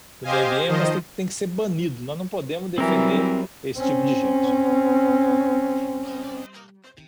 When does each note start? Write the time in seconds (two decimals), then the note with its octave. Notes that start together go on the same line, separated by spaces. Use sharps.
0.24 G4 C5 D#5 F5 G#5
0.68 D#3 F3 C5 D#5
2.78 E3 F#3 G3 C4 A#4
3.77 C4 C#4